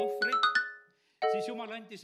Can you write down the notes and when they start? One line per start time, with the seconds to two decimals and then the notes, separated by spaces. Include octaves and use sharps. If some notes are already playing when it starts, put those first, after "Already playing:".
Already playing: G#4 C#5 F#5
0.22 F#6
0.32 E6
0.43 D#6 F#6
0.55 F#6 A6
1.22 A4 D#5 F#5